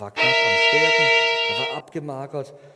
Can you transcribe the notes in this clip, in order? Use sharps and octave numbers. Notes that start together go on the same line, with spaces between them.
A#4 E5